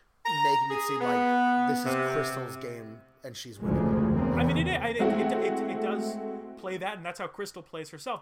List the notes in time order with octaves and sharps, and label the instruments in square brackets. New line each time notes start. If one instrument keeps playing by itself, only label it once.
[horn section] A#5
G#4
B3
C3
[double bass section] F1 D2 C#3 E3 F3 G#3
E2 C#3 E3 A#3 C4
[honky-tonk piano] G#3 A3 C4 E4 F#4